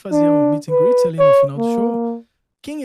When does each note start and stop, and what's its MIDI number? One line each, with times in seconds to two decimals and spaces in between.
0.12 0.57 62
0.70 1.05 71
1.19 1.43 73
1.58 2.17 58